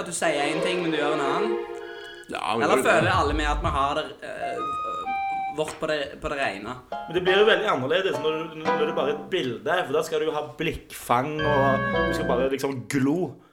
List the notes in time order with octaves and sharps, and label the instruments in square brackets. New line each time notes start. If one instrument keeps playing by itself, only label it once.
[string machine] E4 G4 A#4 C5 C#5
F4 G#4 A#4
F#6 G#6
[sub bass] G#2
D#2
G1
D2
[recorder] F5
D#6
G5
[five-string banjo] G#3 F5
D#4 G4 G#4
A3 A4 D#5
[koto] G3 B3 E4 [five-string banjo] F4 G4 B4
[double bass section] B1 G#3 [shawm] C#5 [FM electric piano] G6
[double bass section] B1 F3 [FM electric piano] B3 E4 G6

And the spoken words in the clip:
At du sier én ting, men du gjør en annen? ja, men Eller det- føler alle med at vi har det uh, vårt på det, på det rene? Men det blir jo veldig annerledes når, når det bare er et bilde. For da skal du jo ha blikkfang, og du skal bare liksom glo.